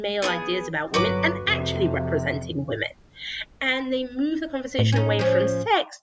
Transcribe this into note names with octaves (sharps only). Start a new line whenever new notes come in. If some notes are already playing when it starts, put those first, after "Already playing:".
B3 F4 G#4
G1 F#3 F#4 B4 D6
F2 C3
A2
C#4 D#4
F3 C#4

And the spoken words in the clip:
male ideas about women and actually representing women. And they move the conversation away from sex